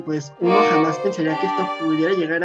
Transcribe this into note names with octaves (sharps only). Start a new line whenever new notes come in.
A#3 D#4 F#4 D5
C5
D4 G4 D5